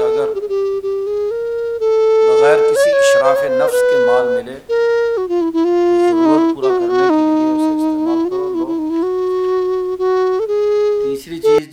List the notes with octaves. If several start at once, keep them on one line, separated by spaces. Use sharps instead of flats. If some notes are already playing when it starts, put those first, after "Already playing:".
Already playing: A4
G4
G#4
G4
G4
G#4
A#4
A4
C#5
D5
C#5
C5
C#5
C5
A#4
B4
A#4
F#4
F4
E4
E4
F4
E4
D#4
E4
G4
F#4
F4
F#4
D#4
E4
F4
F#4
E4
E4
D#4
E4
F#4
F#4
A4
G#4
A4